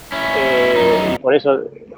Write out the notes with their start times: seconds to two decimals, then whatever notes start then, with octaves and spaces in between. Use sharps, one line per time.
0.12 C#4 E4
0.76 F#2 D#4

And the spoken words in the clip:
eh, y por eso